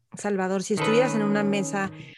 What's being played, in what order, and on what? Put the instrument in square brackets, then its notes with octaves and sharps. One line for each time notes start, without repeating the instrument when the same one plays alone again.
[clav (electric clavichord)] D#3 A4 B4 [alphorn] C#4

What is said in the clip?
Salvador, si estuvieras en una mesa